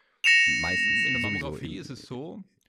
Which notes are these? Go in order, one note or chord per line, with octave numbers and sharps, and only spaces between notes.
A#6 C#7 E7 F7